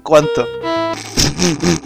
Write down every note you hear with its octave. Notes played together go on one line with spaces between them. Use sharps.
A#4
E4